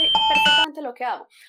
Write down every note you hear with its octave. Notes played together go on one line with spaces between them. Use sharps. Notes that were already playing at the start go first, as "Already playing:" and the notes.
Already playing: G7
A5
E7
F#6 F#7